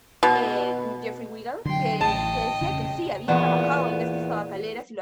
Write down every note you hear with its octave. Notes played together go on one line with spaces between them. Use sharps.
B2
D3 F#3 G5 C6
A1 D#5 G5 A5
E1 C#3
E2 A#2 B3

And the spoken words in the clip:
eh, Jeffrey Wigan, que, que decía que sí, había trabajado en estas tabacaleras y lo